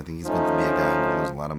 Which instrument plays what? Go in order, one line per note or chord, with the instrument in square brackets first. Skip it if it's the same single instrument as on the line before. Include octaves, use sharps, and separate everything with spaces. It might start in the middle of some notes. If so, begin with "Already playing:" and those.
[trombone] F3 [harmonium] A3 C#4 D#4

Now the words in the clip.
I think he's going to be a guy I'm going to lose a lot of